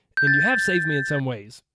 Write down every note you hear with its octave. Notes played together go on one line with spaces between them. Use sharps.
G6
A6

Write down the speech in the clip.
and you have saved me in some ways.